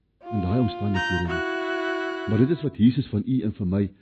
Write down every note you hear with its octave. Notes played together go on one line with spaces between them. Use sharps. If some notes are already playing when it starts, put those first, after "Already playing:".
F4
A#5 G6
E4 F#4 F#6